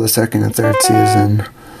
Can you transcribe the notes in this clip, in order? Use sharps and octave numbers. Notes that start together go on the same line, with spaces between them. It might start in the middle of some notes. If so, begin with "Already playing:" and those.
D4
C5
F#4
F#4